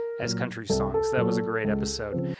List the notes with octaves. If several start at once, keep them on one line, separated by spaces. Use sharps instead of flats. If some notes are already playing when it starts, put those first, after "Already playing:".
Already playing: A#4
A#2 F#3
C2 A4
A4
A#2 F#3
C#2
C#3 F3 C4